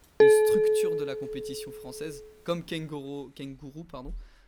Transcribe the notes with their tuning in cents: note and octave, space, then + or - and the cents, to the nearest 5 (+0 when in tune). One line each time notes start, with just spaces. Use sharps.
A4 -40